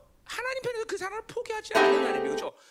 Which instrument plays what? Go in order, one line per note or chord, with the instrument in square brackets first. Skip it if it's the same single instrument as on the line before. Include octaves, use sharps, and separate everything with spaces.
[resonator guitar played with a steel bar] A3 B3 C4 D#4 G4 G#4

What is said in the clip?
하나님 편에서 그 사랑을 포기하지 않는 하나님이에요, 그렇죠?